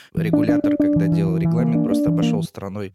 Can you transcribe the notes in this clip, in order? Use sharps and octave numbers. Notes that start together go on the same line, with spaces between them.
E3
D4
D4
D4
D4
E3
E3
E3
E3
A#3
D4
D4
E3
A#3